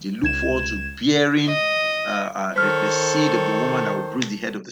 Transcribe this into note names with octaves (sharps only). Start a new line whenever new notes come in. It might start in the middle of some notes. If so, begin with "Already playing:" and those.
C#2 G#6 E7
D#5
D#3 A4 C5 C#5 F6 B6